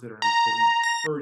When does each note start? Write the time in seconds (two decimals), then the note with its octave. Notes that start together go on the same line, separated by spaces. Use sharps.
0.22 A#5
0.83 A#6